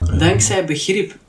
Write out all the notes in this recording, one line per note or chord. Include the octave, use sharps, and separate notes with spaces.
F2
F2
G#2
A2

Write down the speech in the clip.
Dankzij begrip.